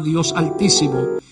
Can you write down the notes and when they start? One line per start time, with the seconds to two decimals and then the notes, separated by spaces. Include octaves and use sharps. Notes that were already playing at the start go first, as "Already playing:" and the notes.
0.22 D3 E4 F#4
0.40 F#3 F4 G4
0.58 B3 F#4 G#4
0.75 F#3 G4 A4
0.92 F#3 G#4 A#4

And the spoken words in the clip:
Dios Altísimo,